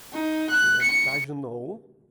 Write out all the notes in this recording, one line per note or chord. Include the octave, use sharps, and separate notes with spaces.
D#4
F#6
C#7